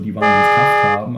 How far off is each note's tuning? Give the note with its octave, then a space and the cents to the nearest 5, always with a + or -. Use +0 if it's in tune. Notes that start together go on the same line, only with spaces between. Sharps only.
G#4 +0 D5 +30